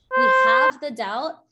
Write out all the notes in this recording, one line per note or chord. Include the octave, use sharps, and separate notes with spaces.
C5